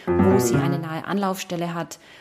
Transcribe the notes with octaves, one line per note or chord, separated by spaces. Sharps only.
F2
G2
B2
A#2
C#3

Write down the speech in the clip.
wo sie eine nahe Anlaufstelle hat,